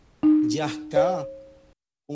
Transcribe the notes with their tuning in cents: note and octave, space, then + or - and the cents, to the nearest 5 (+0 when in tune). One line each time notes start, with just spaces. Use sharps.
D#4 -25
C#5 -40